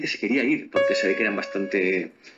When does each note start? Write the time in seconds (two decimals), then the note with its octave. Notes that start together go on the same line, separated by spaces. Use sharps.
0.76 C#5